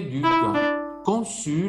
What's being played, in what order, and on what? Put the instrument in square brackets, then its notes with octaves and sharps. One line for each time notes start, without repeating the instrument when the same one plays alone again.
[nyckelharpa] E4
D4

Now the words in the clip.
duc conçut